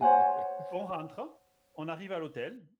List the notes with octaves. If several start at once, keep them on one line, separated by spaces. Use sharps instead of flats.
C5 C#5 F#5 G#5